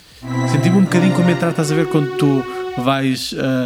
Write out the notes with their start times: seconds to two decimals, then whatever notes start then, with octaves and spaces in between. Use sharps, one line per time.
0.20 B2 C4 E4 B6
0.82 C3 D4 F4 A#5
1.47 F#4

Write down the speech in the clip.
Senti-me um bocadinho como entrar, estás a ver, quando tu vais uh,